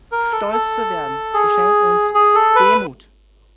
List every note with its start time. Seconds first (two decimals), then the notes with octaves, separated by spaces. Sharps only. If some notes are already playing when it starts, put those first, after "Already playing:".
0.12 A#4
0.32 A4
0.52 A4
1.34 G#4
2.15 G#4
2.35 A4
2.55 B4